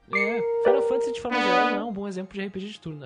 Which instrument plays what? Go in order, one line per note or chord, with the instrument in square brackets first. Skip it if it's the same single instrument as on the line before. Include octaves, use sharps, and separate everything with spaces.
[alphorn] A#4 [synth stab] D6 C7 C#7
[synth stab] G4 B4 D5
[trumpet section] B3 [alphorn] D4